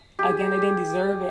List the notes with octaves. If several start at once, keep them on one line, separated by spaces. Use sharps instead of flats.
G4 G#4